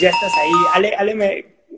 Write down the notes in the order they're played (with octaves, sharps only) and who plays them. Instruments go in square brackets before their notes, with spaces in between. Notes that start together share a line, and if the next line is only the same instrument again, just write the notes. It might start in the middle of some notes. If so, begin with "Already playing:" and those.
Already playing: [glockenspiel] F7
A#5
A#5
D#6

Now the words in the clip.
ya estás ahí. Ale, Ale me,